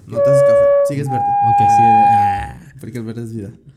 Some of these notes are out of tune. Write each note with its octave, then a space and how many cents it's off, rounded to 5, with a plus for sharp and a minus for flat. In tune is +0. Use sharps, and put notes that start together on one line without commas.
C#5 +35
G#5 -40